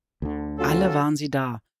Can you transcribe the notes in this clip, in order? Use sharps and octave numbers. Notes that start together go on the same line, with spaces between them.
D2 D3
F#3 C#4 F4 A4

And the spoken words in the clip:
Alle waren sie da,